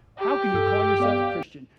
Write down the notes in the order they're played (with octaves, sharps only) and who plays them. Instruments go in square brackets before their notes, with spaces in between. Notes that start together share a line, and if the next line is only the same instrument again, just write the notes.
[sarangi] G4
[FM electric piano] G2 A4 E6
B3 D5 F5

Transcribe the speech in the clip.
How can you call yourself a Christian?